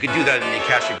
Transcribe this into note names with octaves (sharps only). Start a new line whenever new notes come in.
F3 A3 B3 C#4 B4
F3 D4 D#4 G4 D5
D#2 A4 C5 C#5
F2 A#2 E4 E5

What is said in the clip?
can do that in the Akashic